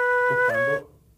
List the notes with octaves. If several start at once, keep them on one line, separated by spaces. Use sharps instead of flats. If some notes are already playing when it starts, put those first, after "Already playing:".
Already playing: B4
D5
C#5